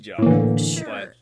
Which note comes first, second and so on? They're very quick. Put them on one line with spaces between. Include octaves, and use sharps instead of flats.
A2 A#3 E3 D3